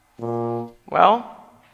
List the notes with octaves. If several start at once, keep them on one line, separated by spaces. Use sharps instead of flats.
A#2